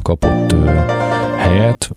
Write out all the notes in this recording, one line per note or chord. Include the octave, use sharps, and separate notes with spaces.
A#2 F3 A#3 D4 D5 G5
C5 F5
C5
A#4 D5
C5 F5
A#4 D5
C5
C5
A#4 D5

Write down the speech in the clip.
kapott ö, helyet.